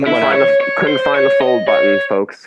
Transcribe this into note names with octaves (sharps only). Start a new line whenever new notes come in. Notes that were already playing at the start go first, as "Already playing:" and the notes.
E4
C#5
C#5
C5
C#5
D#5
C#5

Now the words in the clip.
Couldn't what find happened? The, couldn't find the fold button, folks.